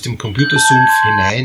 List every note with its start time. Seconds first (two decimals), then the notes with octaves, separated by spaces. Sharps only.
0.25 F#7
0.39 G6
0.56 A5
0.71 G#6
0.89 C6
1.03 F#7